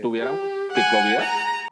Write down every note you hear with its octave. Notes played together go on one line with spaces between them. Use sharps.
G4
F#5 G#5
A#5